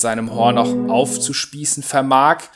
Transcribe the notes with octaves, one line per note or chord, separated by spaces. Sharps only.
B2 G#3 B3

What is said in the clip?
seinem Horn auch aufzuspießen vermag.